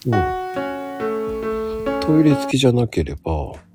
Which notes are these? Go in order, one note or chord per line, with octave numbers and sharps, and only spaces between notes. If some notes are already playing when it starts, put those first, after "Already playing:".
F#4
C#4
A3
A3
C#4
C#4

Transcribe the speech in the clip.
うん。トイレ付きじゃなければ、